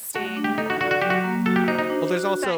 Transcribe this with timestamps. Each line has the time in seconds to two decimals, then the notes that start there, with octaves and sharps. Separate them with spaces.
0.14 A3 F#4
0.36 D4
0.44 G4
0.58 D#4 A4
0.70 F#4
0.80 F#4 D5
0.91 F#4
1.02 F#3 G4
1.10 F#4
1.24 A#3
1.46 F#4 A4
1.56 G4
1.68 D#4 C5
1.79 D#4
1.90 D4
2.11 F#4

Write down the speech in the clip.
stain well, there's also